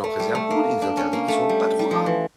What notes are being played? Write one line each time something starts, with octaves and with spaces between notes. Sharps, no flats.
A3
G3
A3
A#3
D4
C#4
A#3
A3
G3
G3
F3
E3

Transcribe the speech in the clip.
en préserve, ou des interdits qui sont pas trop graves,